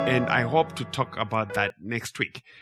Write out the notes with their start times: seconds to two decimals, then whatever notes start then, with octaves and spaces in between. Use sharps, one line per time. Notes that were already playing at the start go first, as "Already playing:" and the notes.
Already playing: F#2 C#3 E3 C#5 E5
1.50 B4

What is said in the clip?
And I hope to talk about that next week